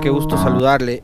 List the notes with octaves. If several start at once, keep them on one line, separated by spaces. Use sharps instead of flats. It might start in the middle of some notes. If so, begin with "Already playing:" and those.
Already playing: D#3
F#2